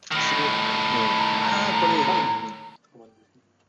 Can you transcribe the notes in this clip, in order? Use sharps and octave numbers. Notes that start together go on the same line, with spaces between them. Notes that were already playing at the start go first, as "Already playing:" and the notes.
A2 D#3
A#5